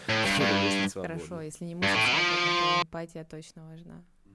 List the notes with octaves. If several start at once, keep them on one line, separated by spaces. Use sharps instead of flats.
A2
G2
G2
G2
A2
B2
F3